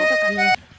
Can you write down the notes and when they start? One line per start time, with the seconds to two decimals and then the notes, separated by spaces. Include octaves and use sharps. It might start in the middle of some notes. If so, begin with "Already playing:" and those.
Already playing: D#5
0.37 F#5